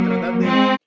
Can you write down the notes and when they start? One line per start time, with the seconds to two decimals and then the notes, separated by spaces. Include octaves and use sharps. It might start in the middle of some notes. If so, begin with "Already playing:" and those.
Already playing: F#3 A#3
0.44 G#3 C4